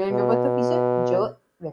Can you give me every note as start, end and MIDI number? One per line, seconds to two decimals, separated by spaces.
0.12 1.28 47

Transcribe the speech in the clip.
me puesto fijo, yo me